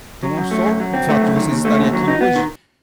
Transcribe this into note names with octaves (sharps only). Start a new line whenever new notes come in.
F#3
F#2
A3
F#2
F#3
C4
A3
F#2
D#3
D#2
A3
D#2
F#3
D#4
B3
D#3